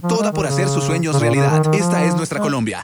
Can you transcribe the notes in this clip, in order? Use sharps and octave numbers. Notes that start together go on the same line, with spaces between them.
F3
G#3
D#3
C#3
C#3
A#2
C#3
D#3
D#3
F3
G#3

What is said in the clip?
toda por hacer sus sueños realidad. Esta es nuestra Colombia,